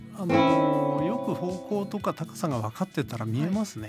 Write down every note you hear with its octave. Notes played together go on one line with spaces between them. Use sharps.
C4 C#4 E4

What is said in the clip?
あのーよく方向とか高さが分かってたら見えますね。